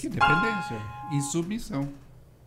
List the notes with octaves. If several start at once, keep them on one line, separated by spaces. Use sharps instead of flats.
G#5 C6 F6 E7 F7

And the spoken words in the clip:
Que dependência e submissão.